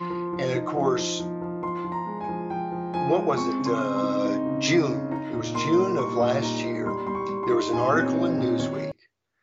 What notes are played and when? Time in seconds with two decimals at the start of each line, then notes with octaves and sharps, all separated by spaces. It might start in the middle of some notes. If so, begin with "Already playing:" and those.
Already playing: F3 C6
0.10 F3
0.33 F3
0.54 D#4
0.76 F3
0.98 F3
1.20 F3
1.41 F3
1.63 F3 C6
1.84 F3
1.92 A#5
2.06 G#3
2.21 G#5
2.29 F3
2.50 F3 G5
2.72 F3
2.94 F3 G#5
3.16 G#3
3.37 C4 C#6
3.59 C#3
3.66 C6
3.80 C4
3.96 C6
4.02 D#4
4.24 D#4
4.46 C#3
4.68 C#3
4.89 C#3
5.11 D#4 A#5
5.33 A#2
5.54 A#3 C6
5.77 G3
5.98 A#3 C#6
6.20 A#2
6.42 D#4 A#5
6.64 D#4
6.86 G3 C6
7.07 G3 C6
7.15 C#6
7.29 G3
7.43 C6
7.51 D#4
7.73 A#2 G#5
7.94 C4
8.01 C#5
8.16 D#4
8.30 C#5
8.38 A#2
8.59 D#3 C#5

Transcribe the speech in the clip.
And of course, what was it? Uh, June. It was June of last year. There was an article in Newsweek